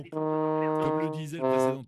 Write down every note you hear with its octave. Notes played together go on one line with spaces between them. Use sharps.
D#3
C3